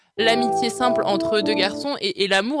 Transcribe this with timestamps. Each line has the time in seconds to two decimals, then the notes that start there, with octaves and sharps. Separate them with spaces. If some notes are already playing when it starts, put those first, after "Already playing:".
0.18 A2 E3 A3 G4
0.80 C3 A3 E4
1.11 E4
1.41 A2 A3 D4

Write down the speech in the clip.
l'amitié simple entre deux garçons et, l'amour?